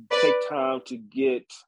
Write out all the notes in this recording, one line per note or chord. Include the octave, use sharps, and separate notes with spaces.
B4 D5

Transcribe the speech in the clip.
take time to get